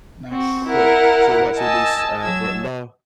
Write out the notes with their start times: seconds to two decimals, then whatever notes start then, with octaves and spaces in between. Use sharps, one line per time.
0.30 C4 F#4
0.66 E4 A#4 F#5
1.59 D#5 G#5 A5 E6
2.20 F#3 E6 G#6